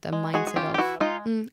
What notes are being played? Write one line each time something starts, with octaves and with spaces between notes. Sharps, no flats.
G#3
G#3 F#4 G#4
G#4
C#4 F4 G4
G4
E3 E4 F#4
G#3 D#4 F4